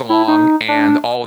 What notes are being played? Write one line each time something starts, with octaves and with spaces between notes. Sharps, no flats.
E4
D#4
D4